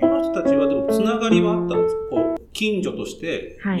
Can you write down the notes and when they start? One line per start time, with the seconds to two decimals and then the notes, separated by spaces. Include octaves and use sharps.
0.02 E4
0.45 C#4
0.88 A3
1.31 F3
1.74 A4
2.16 E4